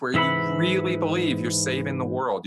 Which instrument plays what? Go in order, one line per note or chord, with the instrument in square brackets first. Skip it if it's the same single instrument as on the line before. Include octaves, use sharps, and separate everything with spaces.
[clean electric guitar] G#2 E3 E5 F#5 B5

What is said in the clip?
where you really believe you're saving the world,